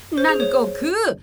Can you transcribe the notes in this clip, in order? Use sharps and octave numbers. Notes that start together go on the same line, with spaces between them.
C5
G#4
C#5